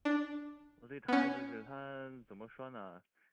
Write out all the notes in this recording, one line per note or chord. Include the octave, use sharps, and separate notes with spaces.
D4
B3
C#4